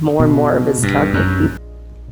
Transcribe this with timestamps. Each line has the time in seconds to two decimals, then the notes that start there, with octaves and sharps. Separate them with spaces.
0.20 B2
0.83 G2
1.14 F#2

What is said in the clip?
More and more of it's coming.